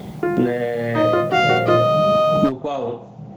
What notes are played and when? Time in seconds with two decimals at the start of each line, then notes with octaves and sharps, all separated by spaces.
0.23 F4
0.95 D#4 D#5
1.13 F4
1.31 F#4 F5
1.49 F#4
1.67 F4 D#5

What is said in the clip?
né, é, no qual